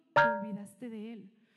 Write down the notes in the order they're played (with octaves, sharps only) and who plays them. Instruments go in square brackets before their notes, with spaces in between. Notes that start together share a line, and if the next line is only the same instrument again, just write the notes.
[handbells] D5 A#5 F6 G6 G#6